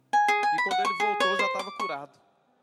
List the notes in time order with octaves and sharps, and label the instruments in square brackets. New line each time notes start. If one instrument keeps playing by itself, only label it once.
[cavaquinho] G#5
G#4
G#5
B5
F#5
C#6
G#4
C#5
C5
D6
C#6